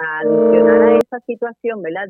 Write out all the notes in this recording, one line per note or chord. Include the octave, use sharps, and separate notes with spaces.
A3 D#4 A#4 D5